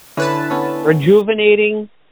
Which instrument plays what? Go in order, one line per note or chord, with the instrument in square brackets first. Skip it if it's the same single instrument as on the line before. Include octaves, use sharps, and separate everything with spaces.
[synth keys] D3 B4 A5 [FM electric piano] C#4 [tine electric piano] E4
[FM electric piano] B3 C#4 A4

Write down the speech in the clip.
rejuvenating